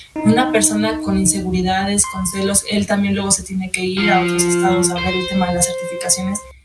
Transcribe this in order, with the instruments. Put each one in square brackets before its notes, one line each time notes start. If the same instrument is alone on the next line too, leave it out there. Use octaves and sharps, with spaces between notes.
[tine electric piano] D#4
C6
[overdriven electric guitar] F3
C5